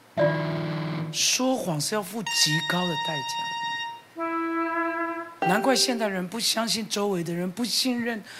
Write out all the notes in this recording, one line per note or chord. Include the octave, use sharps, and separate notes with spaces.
D#3 F3 F4 D5 E5
A#5 A#6
E4
G4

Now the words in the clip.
说谎是要付极高的代价的，难怪现代人不相信周围的人，不信任，